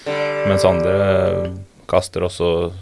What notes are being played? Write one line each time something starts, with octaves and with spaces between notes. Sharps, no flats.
D3 G3